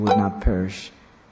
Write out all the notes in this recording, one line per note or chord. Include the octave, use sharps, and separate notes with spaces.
A4 B4 G5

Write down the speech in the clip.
would not perish.